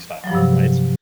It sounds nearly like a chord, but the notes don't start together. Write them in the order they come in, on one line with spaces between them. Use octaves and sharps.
F#3 F3 G2 C3